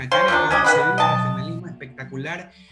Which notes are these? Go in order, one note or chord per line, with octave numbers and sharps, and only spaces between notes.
C5 C#5 F5 C6
F3 F#3 D4
C#4 D4 D#5
B4 F#5 B5
D#5 A5